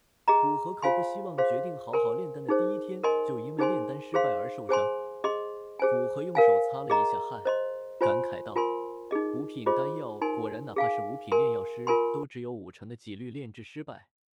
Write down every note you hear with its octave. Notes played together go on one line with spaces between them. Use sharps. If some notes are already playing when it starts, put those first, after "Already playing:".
G#4 D#5 A#5
F4 C5 F5 G#5 C6
G#4 C5 F5 C6
A#4 G#5 C6
D#4 G#4 C5
A#4 D#5 G#5 C6
D#4 G#4 C5 G#5 C6
G#4 C5 F5 C6
G#4 C5 G#5 C6
G#4 D#5 C6
G#4 C5 G#5
A#4 F5 G#5
G#4 D#5 A#5
C5 D#5 C6
F4 C5 G#5 C6
F4 A#4 G#5 C6
D#4 G#4 D#5
F4 G#4 C5 D#5 C6
D#4 A#4 G#5 C6
G#4 F5 G#5
A#4 G#5 C6
F4 A#4 G#5 C6